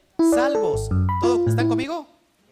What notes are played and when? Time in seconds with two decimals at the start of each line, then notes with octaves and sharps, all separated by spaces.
0.19 E4
0.32 D5
0.55 A4
0.74 G#1
0.91 F#2
1.09 B5
1.23 F4
1.47 A2
1.60 E4